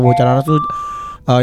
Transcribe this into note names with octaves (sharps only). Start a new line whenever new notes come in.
F5 A5
D6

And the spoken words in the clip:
bocoran tuh eh,